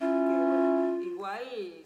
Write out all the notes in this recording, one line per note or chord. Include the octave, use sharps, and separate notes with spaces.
C#4 E4 F4